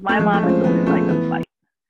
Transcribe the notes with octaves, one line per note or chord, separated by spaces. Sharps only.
A3
F3 G#3
A3
G#3 C#4 F4
C4
F3 B3
G#3 A3 C#4 F4
E3 B3